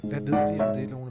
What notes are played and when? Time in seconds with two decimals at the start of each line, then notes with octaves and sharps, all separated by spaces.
0.03 G#2
0.32 G#2 D5 F#5
0.59 G#2 C#5 E5